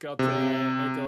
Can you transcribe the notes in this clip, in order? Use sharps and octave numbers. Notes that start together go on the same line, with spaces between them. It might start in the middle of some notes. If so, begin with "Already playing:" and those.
C3